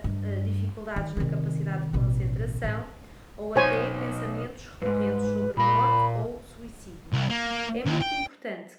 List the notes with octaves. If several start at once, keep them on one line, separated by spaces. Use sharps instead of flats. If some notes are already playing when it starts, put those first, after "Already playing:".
G2
D#3
C3 D#3
A1 B2
A1
B2 D#4 F#4 C5 C#5 G#5
F2 G#2 B4
A#2 A#4 B5
C2
A#3
D#2
G5